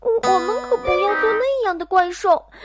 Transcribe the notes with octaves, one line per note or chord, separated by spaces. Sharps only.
B3
C5 D5 D6
C4 D#4 G4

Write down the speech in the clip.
我们可不要做那样的怪兽，